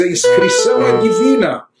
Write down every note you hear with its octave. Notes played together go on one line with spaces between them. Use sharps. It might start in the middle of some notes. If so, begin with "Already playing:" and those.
B2 B4
B4
A4
B2